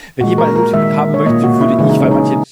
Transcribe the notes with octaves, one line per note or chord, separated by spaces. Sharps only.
A#2 G#3 F#4
A#4
A#4
D#3 G#3 E5
C#5
A#2 A#3 D#5
F#4
E4
C#3 E3 G#3 E4
D#4
C#4
D#4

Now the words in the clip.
Wenn ich mal eine Note haben möchte, würde ich, weil manche